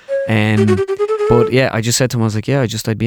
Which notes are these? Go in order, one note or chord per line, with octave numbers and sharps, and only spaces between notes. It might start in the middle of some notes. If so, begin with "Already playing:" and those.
C#5
G4
F#4
G4
G4
G#4
A4
G#4
A4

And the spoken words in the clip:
Um, but yeah, I just said to him, I was like, yeah, I just I'd be